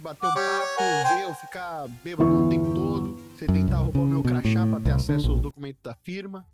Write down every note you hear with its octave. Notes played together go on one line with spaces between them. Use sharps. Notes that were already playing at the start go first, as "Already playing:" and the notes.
F#5 D6
G3 C#5
C#5
A#4 F#5 G#5
C5 G5 G#5
G1 E2 E4 C#6
F#2
C2
C#3
B2
A2
C2
D3
A#1